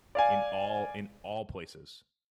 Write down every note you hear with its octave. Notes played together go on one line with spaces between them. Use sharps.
D5 F5 G#5